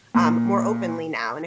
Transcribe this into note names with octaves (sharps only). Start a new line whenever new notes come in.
A#2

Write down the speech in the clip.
um, more openly now. And